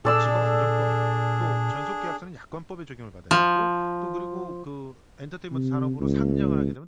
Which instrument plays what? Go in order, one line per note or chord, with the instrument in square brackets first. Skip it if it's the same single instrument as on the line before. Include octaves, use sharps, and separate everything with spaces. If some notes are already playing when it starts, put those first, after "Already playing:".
[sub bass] A#2 [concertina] D4 G#4 [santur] A4 D5 E6
[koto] F3
[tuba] C3
C#2